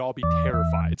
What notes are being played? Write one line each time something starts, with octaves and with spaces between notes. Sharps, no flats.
E2 D5
E2 E5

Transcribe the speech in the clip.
all be terrified.